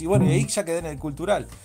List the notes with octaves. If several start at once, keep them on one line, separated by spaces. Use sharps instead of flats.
C3
F#3
C#3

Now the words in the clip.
Y bueno, y ahí ya quedé en el cultural